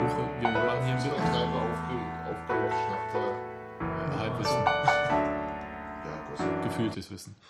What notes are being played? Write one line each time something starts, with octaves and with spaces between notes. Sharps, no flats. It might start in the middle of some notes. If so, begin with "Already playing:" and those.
Already playing: D2 D3 F#3 A3 D4 A4 D5
F#5
B4 E5
E2 E3 A3
A2 A3 E4 F#4 B4
B4
A4
A4
F#4 B4
F#1 F#2 E3
A4 D5
D5 F#5
D5 F#5
D2 D3 F#3 D4 E5 A5
F#2 E3 D4 F#4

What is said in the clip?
Huch, wir Nur machen hier ein Fußballkneipe aufge, aufgeschnappter, Äh, Halbwissen, ja, Gossip. gefühltes Wissen.